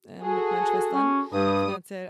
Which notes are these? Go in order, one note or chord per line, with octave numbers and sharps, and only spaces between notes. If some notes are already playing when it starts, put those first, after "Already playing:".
F#4 G#4 A4
C#4
G2 G3 D#6